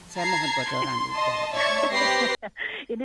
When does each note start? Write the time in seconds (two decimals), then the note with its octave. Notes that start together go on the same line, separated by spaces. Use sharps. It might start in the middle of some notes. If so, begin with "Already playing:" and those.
0.15 A5 A#5 G#6 C7
0.69 C6
1.12 D#5 A5 C6
1.54 C#5 D5 E5 A5 C#6 G#6
1.92 C4 G4 B4 A#6 C7